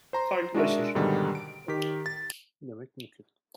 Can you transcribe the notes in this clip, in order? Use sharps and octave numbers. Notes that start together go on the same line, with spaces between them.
C5 A#5 C6
G#3 D4 F#4 A#4 E5
G#2 B2 D3 D#3 G3
D7
D#3 G4 B6
A6